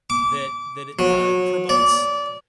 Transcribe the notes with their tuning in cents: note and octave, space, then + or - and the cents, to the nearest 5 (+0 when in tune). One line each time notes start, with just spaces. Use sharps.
D6 -25
F#3 -25
D5 -25